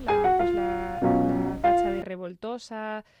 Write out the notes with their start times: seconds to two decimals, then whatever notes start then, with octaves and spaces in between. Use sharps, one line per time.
0.08 G#4 G#5
0.24 F#4 F#5
0.39 F4 F5
1.01 B2 F#3 C#4 F4
1.64 F4 F5